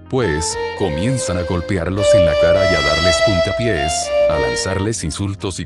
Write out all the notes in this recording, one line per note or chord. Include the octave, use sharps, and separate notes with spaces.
A4
A#4
C5
D5
D5
E5
F5
D5
A#4